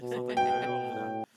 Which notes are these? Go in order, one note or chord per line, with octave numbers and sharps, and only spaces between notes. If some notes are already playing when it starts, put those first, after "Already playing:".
Already playing: B2
B2 G5
B2
A2